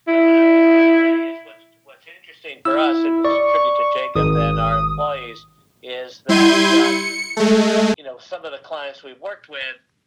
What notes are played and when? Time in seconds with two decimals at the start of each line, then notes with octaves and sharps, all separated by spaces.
0.08 E4
2.65 E4 E6
3.25 D5 C#6
4.15 G#1 D#6
6.29 G3 E4 C6 G6 G#6 D#7
6.84 C#7
7.37 G#3 A3